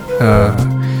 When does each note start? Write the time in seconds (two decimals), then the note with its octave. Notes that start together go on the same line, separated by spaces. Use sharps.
0.08 B4
0.22 A#4
0.32 B4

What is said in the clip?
うん。